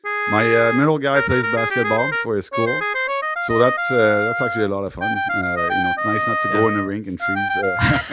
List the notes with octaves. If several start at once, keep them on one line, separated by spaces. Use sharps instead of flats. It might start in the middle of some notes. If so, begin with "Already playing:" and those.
G#4
A#4
A#4
A#4
G#4
G4
G#4
C5
A#4
C#5
C5
G#4
C5
C#5
D#5
F5
D#5
D#5
F5
G5
G5
F5
F5
D#5
G5
G5
D#5
F5
G5
G5
F5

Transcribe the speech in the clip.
My uh, middle guy plays basketball for his school. So that's uh, that's actually a lot of fun. Uh, you know, it's nice not to go in the rink and freeze uh,